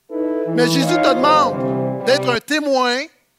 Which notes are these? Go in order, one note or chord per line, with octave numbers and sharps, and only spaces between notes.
D#4 E4 A4 B4
E3
D#4 F4 C#5 D#5 F5
G1 G4 C5
C3 E3 G3
C3 G3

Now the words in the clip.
Mais Jésus te demande d'être un témoin